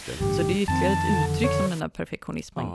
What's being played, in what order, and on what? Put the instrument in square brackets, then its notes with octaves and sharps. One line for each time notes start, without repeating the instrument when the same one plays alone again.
[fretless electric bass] A1 G2 D3 [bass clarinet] G4
[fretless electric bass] F2 D#3 [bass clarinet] C4 [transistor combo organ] A5
[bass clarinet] D3
[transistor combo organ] C#5